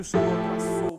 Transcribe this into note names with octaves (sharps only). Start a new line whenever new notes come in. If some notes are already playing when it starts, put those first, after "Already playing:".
A2 F3 A3 E4 G4